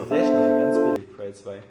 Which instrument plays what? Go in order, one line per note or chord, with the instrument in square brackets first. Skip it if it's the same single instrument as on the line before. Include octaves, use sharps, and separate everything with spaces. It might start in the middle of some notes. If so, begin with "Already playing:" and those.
[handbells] B3 D4 A4 C5 E5
C5 E5
C5 E5
D4 F4 A4